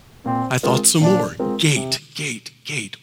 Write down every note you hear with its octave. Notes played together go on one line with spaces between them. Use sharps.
A#2 C4
G#3 C4 F4 A#4
A#2 D4
G#3 C4 F4 A#4
C3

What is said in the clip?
I thought some more. Gate, gate, gate.